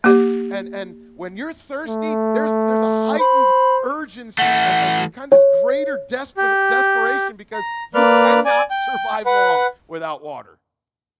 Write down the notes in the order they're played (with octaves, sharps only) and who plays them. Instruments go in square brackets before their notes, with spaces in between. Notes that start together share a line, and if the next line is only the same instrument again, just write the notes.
[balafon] A#3 G4
[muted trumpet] A3
[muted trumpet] C5 [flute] B5
[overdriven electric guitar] E3 A3 [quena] F#5
[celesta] C#5
[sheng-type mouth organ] G4
A#5
A#3 B4 D5 F6
D5 G#5
G5
B4 F#5